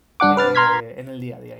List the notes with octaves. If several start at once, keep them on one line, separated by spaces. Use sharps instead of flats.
G2 D4 F#5 D6
B4 F6 A6
A#5 C6 F6 G#6 B6